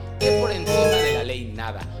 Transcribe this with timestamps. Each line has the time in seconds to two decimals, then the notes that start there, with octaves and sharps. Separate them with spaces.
0.21 G#2 G#4
0.67 D#3 G#3 A4
0.84 G#5
0.91 F#5
0.99 E5
1.06 D#5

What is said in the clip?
que por encima de la ley nada.